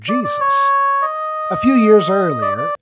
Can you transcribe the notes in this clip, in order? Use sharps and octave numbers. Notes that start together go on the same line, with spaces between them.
D5
D5
C#5
D#5
D5
D5